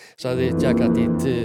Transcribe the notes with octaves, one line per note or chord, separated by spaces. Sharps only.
F2 E3
A#1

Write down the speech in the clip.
saði Jagadít